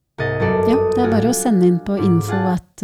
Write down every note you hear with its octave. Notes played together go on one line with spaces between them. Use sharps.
C2 G#2 G#4 D#5 A6 A#6
G1 F#2 F#4 A4 D5
D#6
D4 F4 F#4 G#5
G#2 D5
F4 G#4 F#5 A5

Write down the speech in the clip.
Ja, det er bare å sende inn på info at